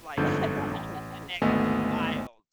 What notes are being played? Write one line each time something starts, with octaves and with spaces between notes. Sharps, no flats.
G1 F2 G#2 D3 A4 G6
A1
G#1 D2 A3 B3 D#5 G#5